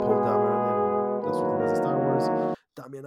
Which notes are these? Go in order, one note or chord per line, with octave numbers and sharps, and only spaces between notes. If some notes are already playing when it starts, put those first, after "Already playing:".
Already playing: B2 G#3 B3
G#4
E2 D#3 F#3 A#3 B4
A#4
A#4